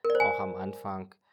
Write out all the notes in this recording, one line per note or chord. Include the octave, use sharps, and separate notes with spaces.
A#4
D5
C5
G#5